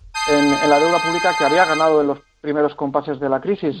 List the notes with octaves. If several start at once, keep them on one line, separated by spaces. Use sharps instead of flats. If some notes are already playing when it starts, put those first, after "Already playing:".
A5 D#6 G6 C7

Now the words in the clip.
en, la deuda pública que había ganado en los primeros compases de la crisis.